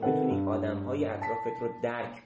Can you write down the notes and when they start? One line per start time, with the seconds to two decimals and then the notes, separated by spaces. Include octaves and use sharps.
0.02 C3 D#3 A4 B4 F#5
0.30 G2
1.22 A5 B6